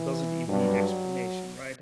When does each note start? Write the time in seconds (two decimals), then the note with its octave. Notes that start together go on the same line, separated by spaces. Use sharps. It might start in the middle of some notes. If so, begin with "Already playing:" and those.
Already playing: E3
0.48 G2 F#3